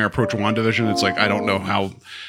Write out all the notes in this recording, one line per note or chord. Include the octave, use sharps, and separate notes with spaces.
G3 D5
A#2 C#4 F4
F2 C#3 G#3 A#3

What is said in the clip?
to approach WandaVision, it's like I don't know how.